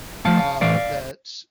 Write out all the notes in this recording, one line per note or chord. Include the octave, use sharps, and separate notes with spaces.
A2 F3 A3 F5 A5
A2 E3 A3 D5 F5